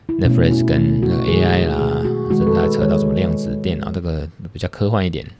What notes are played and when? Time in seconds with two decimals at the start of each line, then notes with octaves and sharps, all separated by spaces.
0.09 E4
0.25 B2 A3 C#4
0.51 E4
0.76 B2 A3 E4
1.03 F#4
1.27 D#3 G#3 G#4
1.78 B2 A3 G#4
2.05 F#4
2.30 D#3 G#3 F#4
2.41 B4
2.47 A4
2.63 B4
2.81 D#3 G#3 C#5